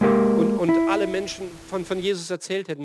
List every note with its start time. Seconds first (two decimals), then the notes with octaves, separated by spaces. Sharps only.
0.01 G#3 A#3 G4 A#4
0.69 E4